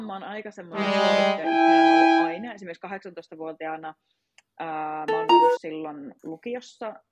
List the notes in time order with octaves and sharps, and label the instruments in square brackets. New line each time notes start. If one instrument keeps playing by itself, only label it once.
[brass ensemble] G3 G#3
E4 G5 G#5
[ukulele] A4
[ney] F4 [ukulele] A#5
[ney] B4